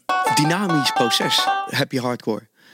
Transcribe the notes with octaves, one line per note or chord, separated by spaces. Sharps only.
F#4
A4
G4
F#4
A4
G4
A4
F#4
G4